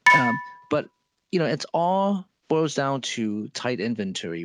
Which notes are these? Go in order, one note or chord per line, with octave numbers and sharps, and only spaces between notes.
B5 A6 C#7